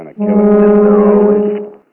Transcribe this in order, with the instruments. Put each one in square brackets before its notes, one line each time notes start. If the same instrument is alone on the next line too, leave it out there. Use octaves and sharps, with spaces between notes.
[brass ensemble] G3 G#3